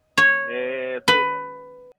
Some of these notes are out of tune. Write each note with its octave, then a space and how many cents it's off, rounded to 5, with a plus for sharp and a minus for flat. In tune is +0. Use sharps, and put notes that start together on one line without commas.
C#5 -10
B4 +15